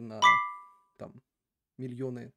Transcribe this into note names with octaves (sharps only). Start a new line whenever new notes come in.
B5 D6 B6 C7